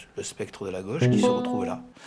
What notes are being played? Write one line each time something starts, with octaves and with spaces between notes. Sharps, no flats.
B2
G#2
B3